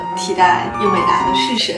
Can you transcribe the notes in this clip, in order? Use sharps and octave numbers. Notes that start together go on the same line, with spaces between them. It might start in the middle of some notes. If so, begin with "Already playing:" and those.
Already playing: F3 A#5
F#3
A#2
A#2
D6
C#6
F#3 C6
B5
C3 A#5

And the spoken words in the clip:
替代英伟达的是谁？